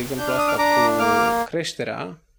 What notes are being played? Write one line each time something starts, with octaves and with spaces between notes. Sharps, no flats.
D4 G6
F6
D#6
D6 F6
D4 A#5 D6
A#3 D6 F6